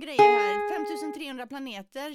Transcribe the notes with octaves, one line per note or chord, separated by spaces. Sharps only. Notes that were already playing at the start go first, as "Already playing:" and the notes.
G#4